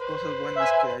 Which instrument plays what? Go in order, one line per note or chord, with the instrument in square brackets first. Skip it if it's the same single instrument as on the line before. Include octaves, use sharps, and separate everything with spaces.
[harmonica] B4 C5
[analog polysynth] E5 G#5